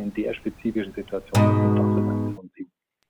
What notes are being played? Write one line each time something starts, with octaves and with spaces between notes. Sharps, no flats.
G#2 B2